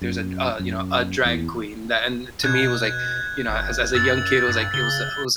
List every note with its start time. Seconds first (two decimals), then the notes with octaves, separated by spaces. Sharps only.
0.01 F#2
0.60 F#2
1.25 E2
2.44 B2 F#6 G#6
3.48 G1
3.95 F#2 E6 A6
4.49 G2
4.74 C#3 G7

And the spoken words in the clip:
there's a, uh, you know, a drag queen. That and to me it was like, you know, as, as a young kid, it was like it was it was